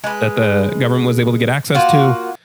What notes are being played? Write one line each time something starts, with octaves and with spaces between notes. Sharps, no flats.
G#3 B4
A#3 F4 F#4